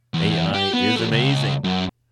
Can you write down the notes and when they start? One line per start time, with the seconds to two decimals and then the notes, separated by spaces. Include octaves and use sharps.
0.14 E2
0.54 G4
0.74 B3
0.96 F3 A3
1.11 C#2
1.64 F#2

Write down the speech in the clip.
AI is amazing.